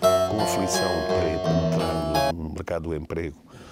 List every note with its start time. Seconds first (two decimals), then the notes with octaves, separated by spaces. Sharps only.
0.02 F#2 E5
0.39 F3
0.73 F#2 G#5
1.09 F#2
1.44 E2
1.79 E3
2.14 C#3 G#5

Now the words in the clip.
com aflição para penetrar no mercado do emprego